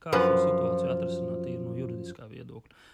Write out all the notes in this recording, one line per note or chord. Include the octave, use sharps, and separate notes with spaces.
F#2 F3 B4